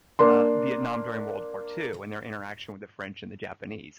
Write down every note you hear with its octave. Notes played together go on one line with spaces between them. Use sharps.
A#3 D4 C6